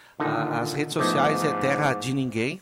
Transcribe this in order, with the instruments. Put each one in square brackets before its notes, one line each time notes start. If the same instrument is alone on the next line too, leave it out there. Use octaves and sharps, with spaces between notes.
[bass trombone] A#2 [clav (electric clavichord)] D3 D#4 [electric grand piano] D#3 A4
[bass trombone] G#2 [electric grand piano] F3 A3 B3 [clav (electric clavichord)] D#4 E4 C5 [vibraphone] D6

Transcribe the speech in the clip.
As redes sociais é terra de ninguém,